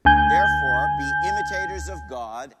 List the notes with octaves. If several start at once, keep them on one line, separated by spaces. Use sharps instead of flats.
D2 D3 G#5 G6